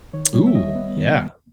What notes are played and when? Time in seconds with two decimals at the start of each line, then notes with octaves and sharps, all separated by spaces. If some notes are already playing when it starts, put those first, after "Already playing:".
0.13 D#3 C#5
0.34 G3 C#5
0.47 E5
0.54 G3 D#5
0.75 B3
0.96 D#3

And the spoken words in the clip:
Ooh, yeah.